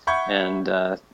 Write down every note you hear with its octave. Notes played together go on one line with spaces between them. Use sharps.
E5 F#5 B5 C#6 G6 G#6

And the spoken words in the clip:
and uh,